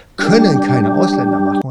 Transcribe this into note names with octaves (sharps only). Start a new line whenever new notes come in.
G3 D4 G4